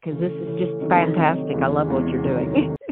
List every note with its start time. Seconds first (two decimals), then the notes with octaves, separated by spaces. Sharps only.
0.11 C#3 E3 A3 C#4
0.46 C#3 E3 A3 C#4
0.81 C3 D#3 F#3 A3 D#4
1.16 C3 D#3 F#3 A3 D#4
1.52 E2 C3 E3 G#3 C#4
1.87 E2 C3 E3 G#3 C#4
2.23 C2 C3 D#3 F#3 A3
2.57 C3 D#3 F#3 A3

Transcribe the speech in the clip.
because this is just fantastic. I love what you're doing.